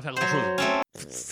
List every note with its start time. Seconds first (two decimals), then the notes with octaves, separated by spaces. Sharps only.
0.16 F#3 C5
0.58 A3 C4 C#4